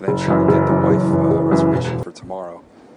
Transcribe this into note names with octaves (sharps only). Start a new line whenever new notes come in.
F#1
F#2 E3
F#1
F#2 E3
F#1
F#2 E3
F#1
F#2 E3
E1